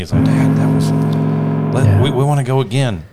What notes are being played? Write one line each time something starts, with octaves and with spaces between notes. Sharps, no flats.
A2 D#3 C4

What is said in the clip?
Is like, Dad, that was let, yeah. we, we want to go again.